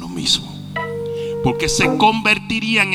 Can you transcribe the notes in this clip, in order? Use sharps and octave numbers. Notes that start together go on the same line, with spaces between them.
A#4 E5 B5
D#3 C4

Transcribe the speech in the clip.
lo mismo. Porque se convertirían